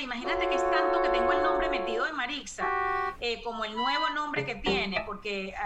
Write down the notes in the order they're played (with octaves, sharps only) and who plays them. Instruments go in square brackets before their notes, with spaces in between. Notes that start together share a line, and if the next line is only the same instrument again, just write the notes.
[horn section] F4 F#4 A4 C#5
[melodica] F#4 G4
[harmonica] B5
[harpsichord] C#3
F3 G3 A#3 D4 F#4
D#5 E5 G#5 A5 D6